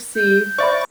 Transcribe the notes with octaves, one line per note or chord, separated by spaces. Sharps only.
G6
C5 D5 E5 B5 C#6 A6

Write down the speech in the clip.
see.